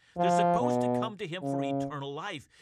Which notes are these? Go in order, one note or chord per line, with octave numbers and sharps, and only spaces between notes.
F3
B2
C#3